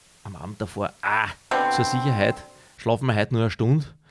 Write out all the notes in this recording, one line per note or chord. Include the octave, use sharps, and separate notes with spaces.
B2 D3 C4